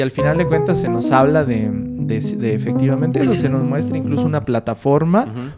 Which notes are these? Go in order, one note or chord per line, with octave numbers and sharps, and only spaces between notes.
D2 C5
B4
C3
G#4
F3 G4
F4
B3
D#4
D2 C4
B3
B3
D2
D3
G#3
C3
B3
C3 C4
C4
C3 B3
G4
F2 F4
B3
C4
D#3
B3
G#2 B3
C4
G#2 B3
B3